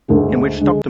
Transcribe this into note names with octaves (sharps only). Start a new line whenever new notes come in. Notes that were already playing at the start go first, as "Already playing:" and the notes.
D2 D3 G#3
D3 G#3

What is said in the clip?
in which Dr.